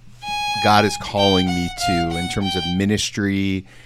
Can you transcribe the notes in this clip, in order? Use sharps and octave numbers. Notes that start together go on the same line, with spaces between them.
G#5
G5
F#5
F5
F#5
G5